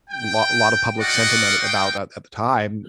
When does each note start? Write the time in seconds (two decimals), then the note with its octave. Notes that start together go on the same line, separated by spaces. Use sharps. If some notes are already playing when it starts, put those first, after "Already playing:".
0.10 G5
1.00 F#4 D5 D#5 F5 F#5
1.62 G5